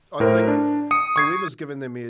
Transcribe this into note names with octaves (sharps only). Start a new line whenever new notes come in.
A2 A#4 C5
D4
D#6 C#7
C#6 G#6 C7